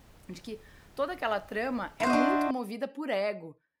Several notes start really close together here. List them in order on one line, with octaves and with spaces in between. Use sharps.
E4 C5 F#4 D#5 D4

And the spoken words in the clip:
de que toda aquela trama é muito movida por ego.